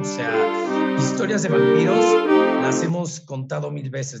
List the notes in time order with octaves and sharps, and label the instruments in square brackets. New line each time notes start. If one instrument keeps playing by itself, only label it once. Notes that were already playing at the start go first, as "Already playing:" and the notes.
Already playing: [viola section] G3 D4
F4 A4
G3 C4 D#4 G4
G3 A#3 D4 G4 A#4
F4 A4
F3 A3 C4 D#4 G4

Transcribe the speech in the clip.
O sea, historias de vampiros las hemos contado mil veces.